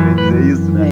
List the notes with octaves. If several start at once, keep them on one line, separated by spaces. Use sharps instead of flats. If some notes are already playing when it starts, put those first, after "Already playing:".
Already playing: F#2 E3
B4